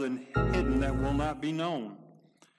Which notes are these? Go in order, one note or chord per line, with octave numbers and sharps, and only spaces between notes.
A1 B2 G#4 E6 F6 A#6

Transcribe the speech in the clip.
and hidden that will not be known.